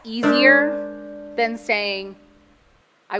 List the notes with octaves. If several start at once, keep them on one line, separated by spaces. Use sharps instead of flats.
G#3 D4 A#4 C5 D5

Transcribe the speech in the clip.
easier than saying, I